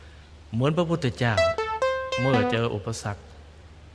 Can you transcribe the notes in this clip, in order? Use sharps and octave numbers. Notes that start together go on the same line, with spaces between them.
E5
A4
C5
C5
B3